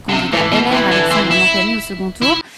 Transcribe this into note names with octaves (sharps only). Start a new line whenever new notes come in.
D3
C3
A2 E3
B2
C3 E3
D3
C4
E4
E4